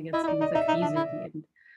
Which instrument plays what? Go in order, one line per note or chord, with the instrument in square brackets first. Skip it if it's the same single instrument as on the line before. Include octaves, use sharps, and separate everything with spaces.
[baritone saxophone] E4 [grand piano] D#5
[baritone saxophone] E4
[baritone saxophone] D#4 [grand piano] D5
[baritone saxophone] D#4 [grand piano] D#5
[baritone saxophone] D#4 [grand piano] E5
[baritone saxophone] D#4
D4
E4